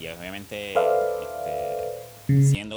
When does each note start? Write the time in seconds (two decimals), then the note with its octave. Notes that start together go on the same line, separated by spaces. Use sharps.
0.75 A4 B4 C5 D5 E5 F5
2.29 C#3